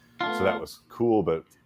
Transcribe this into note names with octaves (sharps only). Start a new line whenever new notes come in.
A3 B3 D4 F4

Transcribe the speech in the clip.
So that was cool, but